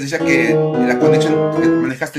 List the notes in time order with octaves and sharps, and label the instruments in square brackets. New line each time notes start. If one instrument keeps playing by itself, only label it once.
[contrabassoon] E3 [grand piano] C#4
[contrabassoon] D#3
[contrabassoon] B2 [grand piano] B3
[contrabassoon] D#3 [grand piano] A3
[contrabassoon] D#3 [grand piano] G#3
[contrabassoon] E3 [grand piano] E4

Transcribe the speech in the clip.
decía que la conexión que manejaste